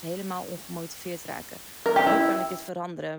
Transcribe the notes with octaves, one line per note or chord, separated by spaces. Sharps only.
A#4
G4
E4